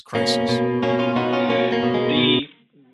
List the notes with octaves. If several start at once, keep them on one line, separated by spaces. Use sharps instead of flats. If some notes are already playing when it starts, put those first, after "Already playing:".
B2 A#3 C#4
B2
B2 A#3 C#4
C#4 F4
B2 D#4 F#4
C#4 F4
B2 A#3 C#4
A#3
B2
G#3
B2